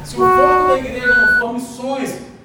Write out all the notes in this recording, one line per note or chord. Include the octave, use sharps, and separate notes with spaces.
F#4
F#6